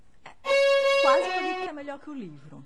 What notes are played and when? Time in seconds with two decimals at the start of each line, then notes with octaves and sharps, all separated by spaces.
0.45 C#5
0.84 C#5
1.23 F#4